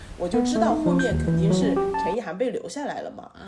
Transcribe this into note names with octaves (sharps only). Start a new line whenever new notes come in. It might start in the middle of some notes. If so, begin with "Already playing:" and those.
B3
A3
D#4
F3
G6
D#2
E3
F#3
C#4
G4
A5